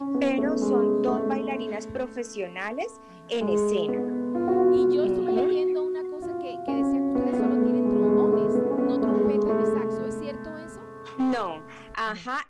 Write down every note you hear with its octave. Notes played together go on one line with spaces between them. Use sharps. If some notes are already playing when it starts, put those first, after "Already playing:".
Already playing: C#4
B3
A3
G#3
A3
G#3
B3
F4
F#4
F4
F#4
F4
C#4
B3
B3
A3
A3
G#3
G#3
A3
B3
A3
B3
C#4
B3
A3
G#3
G#3
A3